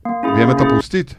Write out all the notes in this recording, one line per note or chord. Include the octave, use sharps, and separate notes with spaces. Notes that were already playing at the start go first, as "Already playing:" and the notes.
A#3
C#4 E4 G#4
A#3
C#4 E4 G#4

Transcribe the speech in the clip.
Vieme to pustiť?